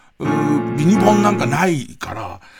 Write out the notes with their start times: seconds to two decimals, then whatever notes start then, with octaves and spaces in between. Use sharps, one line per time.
0.25 A#2 F3 A3 C#4
0.95 A#2 F3 A3 C#4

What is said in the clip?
うビニボンなんかないから、